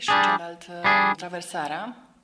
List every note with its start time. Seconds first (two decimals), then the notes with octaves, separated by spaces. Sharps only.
0.08 G3 D4 G#4
0.84 G3 D4 G#4